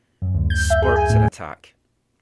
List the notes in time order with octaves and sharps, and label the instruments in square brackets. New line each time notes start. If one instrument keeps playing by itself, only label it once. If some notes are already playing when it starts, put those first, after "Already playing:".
[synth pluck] F#2
D2
G6
E5
G#4
G#5
A2